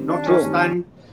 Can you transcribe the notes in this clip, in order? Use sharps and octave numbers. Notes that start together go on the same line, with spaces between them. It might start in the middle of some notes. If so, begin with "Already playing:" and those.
Already playing: D#3 G3 C4
D4
C#4
D#3 G3 C4 C#4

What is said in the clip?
no, no están,